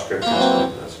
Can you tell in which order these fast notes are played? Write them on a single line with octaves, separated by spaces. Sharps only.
F4 A#3 E3 F#3 C4